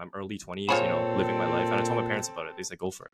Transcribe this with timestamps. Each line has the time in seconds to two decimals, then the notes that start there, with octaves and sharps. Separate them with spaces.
0.69 A#2 C4 F4 G#4 A4 C5 C#5 B5